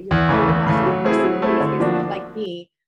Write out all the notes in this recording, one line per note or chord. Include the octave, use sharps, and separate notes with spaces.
E2
C#3 E3 A3
E2
C#3 E3 A3
F#3
A3 C4 E4 G#4
F#3
A3 C4 E4 G#4
D3
F3 A#3 D4 F#4